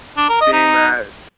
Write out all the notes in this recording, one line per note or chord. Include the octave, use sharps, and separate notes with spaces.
D4
A#4
D#5
D#4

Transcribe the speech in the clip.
being that